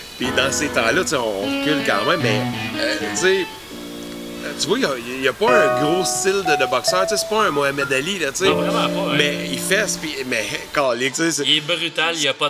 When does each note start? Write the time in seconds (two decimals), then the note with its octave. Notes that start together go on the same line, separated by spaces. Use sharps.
0.23 C#2 F#2 G#3 B3
1.43 C#4
1.79 A3
1.93 D5
2.20 B2
2.53 A2
2.74 D#4
3.01 G#2
3.18 A4
3.71 A#1
5.48 E1 F#4 D#5
6.45 F#5
6.88 E5
7.39 D#6
7.81 F6
8.45 F3 D4 D#4 A4